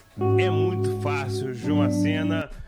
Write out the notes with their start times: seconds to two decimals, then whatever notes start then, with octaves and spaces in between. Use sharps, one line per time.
0.17 G#2 G#3 C#4 F#4
1.61 G#2 F#3 B3 D4